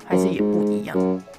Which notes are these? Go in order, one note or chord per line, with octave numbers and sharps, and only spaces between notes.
F#2
G#2
F#2